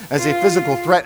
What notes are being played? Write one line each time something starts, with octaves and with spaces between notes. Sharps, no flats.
F4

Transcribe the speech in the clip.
as a physical threat.